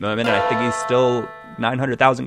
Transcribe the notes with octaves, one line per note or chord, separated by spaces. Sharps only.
A3 B4 F5